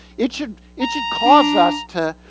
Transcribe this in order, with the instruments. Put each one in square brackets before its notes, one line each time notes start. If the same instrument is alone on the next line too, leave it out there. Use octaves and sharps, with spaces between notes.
[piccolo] A#5
[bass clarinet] D4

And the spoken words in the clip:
It should, it should cause us to,